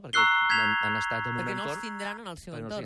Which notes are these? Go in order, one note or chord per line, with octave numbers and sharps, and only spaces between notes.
A#5 C#6 E6 F#6 C7 G7
G6 G#6 B6 E7 F7